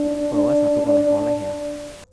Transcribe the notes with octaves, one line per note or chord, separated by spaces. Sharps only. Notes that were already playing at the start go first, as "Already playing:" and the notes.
Already playing: D4
D4
D4